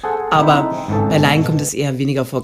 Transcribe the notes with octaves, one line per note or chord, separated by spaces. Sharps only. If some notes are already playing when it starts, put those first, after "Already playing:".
G#4 A4 C5 F#5 G#5
C4 D#4 E4 E5
G#1 G#2 C#3 E3 A4
B2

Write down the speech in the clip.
Aber bei Laien kommt es eher weniger vor.